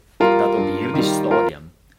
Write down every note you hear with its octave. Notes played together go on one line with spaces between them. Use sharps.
G3 F4 A#4
G2
D#3 G3
F4 A#4